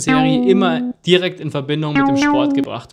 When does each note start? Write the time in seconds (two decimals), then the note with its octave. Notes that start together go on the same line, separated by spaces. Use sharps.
0.08 C4
0.35 B3
1.95 C#4
2.22 D4
2.49 C#4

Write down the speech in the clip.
Serie immer direkt in Verbindung mit dem Sport gebracht